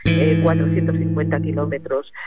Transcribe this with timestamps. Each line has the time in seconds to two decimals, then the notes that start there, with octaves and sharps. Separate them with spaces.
0.05 G#2 E3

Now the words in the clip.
eh, 450 kilómetros.